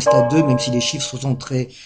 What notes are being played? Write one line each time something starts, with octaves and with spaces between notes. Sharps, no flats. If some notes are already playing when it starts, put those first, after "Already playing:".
A#4 D5 G#5 A#5 C6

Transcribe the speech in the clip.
stade 2, même si les chiffres sont très